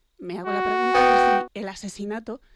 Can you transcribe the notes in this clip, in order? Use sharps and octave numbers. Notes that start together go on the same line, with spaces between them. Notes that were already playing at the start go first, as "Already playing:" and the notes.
F#4
B3 G5